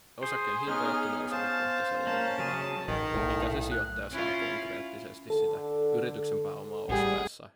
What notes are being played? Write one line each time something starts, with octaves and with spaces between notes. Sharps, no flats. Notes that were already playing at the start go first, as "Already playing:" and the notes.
G#4 C5
B3 C#4 D#4 F6
C5 F5 A5
A#3 C#4 A5
C#3 F#3 G#4
A1 D#3
B1 A2 E4
F#6
C#4 E4 F4
D3 A4
A1 G3 G#4 F#5